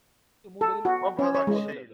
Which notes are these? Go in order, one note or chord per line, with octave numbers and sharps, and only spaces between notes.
A4
F#4
C#4
C#5
G#3